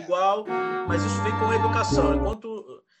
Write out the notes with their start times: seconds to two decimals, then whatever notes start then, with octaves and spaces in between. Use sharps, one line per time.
0.47 A#3 F#4
0.88 G2 A#3 A5
1.89 B1 C#3 D4